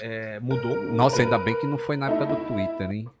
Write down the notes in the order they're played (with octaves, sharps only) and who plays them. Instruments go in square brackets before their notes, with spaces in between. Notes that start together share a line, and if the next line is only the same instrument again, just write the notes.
[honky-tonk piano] A#4
A#4 B4
A3 D#4 E4
E4